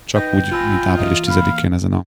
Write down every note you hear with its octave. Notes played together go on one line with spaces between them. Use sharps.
D#4 B4 G5 A#6
A1 F4 G#5 B5 E6 A#6
E3 A#3 D#5 F5
F5 B5